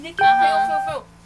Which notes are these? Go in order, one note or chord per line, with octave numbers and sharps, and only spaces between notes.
G5 G6